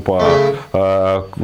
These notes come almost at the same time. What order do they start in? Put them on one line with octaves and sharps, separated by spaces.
A3 C#3 E4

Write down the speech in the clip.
по, а,